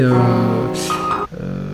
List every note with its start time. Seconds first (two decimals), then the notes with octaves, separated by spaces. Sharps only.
0.11 D#3 F#3 C4 D#4
0.90 D#6
1.11 D#6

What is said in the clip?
Euh, euh,